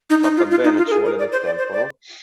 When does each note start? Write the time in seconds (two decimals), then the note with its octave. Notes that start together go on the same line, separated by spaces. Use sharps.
0.10 D#4
0.23 D#4
0.37 F4
0.50 F4
0.65 D#4
0.77 F4
0.87 A#4
0.92 G#4
1.05 A#4
1.19 D5
1.32 C5
1.46 D5
1.58 C5
1.73 D5